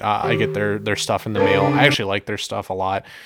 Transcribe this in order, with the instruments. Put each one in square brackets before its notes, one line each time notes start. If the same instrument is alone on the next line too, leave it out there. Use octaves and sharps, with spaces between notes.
[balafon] D#3 G4
[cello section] C#3 D4 [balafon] A#4 B4 A5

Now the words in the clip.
Uh, I get their their stuff in the mail. I actually like their stuff a lot.